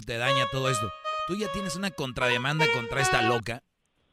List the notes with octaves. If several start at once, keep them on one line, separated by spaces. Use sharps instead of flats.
C#5
D#5
D#5
C#5
B4
A#4
F#4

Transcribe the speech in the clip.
te daña todo esto. Tú ya tienes una contrademanda contra esta loca.